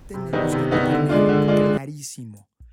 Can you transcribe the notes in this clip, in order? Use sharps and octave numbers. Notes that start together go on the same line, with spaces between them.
C3
D#3 G3 B3 D#4
C3
D#3 G3 B3 D#4
D3
G#3 D4 F4
D3
G#3 D4 F4